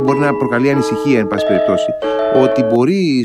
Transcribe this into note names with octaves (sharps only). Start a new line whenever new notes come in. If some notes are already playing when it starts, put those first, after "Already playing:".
Already playing: B3 D#4 G#4
B5
D#4 A4
D#5
E5
D#5
D#4 A4 C#5
E5
C#5
C#5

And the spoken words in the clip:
μπορεί να προκαλεί ανησυχία εν πάση περιπτώσει, ότι μπορεί